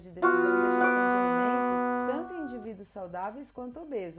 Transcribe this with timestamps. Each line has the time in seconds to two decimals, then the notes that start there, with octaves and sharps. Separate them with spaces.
0.22 B3 F4 F#4
0.81 F#5 D6